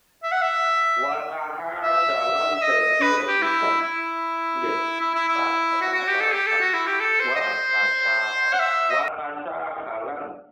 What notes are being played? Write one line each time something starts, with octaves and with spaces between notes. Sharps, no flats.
E5
F#5
E5
E5
E5
D#5
B4
G4
E4
E4
E4
E4
E4
F#4
F#4
G4
A4
G4
A4
F#4
E4
G4
A4
C5
D#5
C5
F#5
E5
D#5